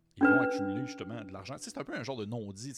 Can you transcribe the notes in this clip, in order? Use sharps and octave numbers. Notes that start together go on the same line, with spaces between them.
C#4 D4 B4